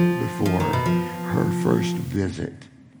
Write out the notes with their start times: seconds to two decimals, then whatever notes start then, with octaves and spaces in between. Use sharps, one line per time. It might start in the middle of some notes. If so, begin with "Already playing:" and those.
Already playing: F3
0.46 F3
0.60 D#3
0.73 B2
0.86 F3